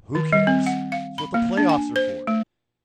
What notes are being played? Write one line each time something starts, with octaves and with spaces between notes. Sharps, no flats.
D#3
G3
C4
F#5
F5
B5
A#3
D4
G#5
C5
A3